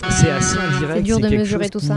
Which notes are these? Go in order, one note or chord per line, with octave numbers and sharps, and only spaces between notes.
F#3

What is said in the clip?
c'est assez indirect. C'est dur de quelque mesurer chose tout ça.